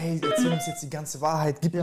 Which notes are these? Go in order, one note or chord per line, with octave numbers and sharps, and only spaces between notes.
A4
D#5
B3
B4
F5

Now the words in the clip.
hey, erzähl uns jetzt die ganze Wahrheit, gib Ja.